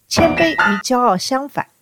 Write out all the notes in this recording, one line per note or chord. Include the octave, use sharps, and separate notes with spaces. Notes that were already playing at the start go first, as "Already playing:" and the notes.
A#1 E2 E5 F#5 D7
A#6 B6 E7
A5 D#6 F6 F#6 A6